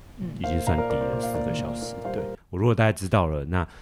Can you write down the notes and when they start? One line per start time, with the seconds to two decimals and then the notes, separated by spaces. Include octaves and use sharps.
0.21 A#2
0.44 A#3 C5 F5
0.67 A#2 F5 A#5
0.78 A#4 D5
0.90 A#3 A#4 D5
1.01 C5
1.12 A#2 D5
1.23 F5
1.34 A#3 A#4 D5
1.58 A#2
1.82 A#3
2.05 G3 C5 F5
2.18 A#4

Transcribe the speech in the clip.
嗯，已经算低了，四个小时。嗯、对我如果大家知道了，那